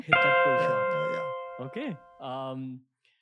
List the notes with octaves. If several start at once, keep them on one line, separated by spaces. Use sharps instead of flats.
C5 F5